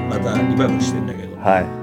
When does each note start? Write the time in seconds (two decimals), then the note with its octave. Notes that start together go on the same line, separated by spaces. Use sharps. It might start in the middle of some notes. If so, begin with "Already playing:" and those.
Already playing: B2 B3
0.13 G3
0.35 B2 C4
0.57 G3
0.68 C4
0.80 B2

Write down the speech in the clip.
またリバイバルしてんだけど、はい。